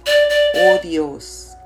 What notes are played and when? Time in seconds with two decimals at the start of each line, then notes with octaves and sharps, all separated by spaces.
0.07 D5
0.30 D5
0.54 D5